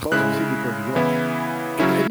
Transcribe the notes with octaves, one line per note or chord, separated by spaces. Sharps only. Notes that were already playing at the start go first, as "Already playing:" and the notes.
C#3 G#3 E4 F#6
C#3 E3 B3 E4
C#3 F#3 C#4 E4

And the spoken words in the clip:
erachter boos op CD Projekt Red. Kijk, en,